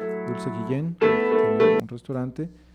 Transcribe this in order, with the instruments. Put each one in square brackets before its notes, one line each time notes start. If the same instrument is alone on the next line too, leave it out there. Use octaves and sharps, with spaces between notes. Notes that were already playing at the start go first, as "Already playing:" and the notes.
Already playing: [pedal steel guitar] F#3 A3 E4 A4
[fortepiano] A3 [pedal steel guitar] B3 E4 A4
[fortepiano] A3
A3